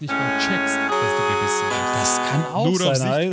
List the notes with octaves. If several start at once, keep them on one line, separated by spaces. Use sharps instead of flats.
A2 G#3 C#4
F#3 C#4 G#4
B2 G#3 B3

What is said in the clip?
nicht mal checkst, dass du gebissen wirst. Das kann auch Nur auf sein.